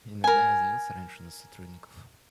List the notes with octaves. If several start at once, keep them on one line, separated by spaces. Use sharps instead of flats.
A#4 G#5